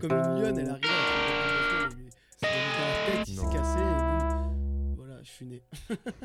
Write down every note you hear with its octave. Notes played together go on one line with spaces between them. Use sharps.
C3
D4 A#4
A3 D#5
C#2 E4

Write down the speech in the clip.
comme une lionne. Elle est arrivée, elle a pris une batte de baseball, elle elle lui a mis dans la tête, il s'est cassé et boum. Voilà, je suis né.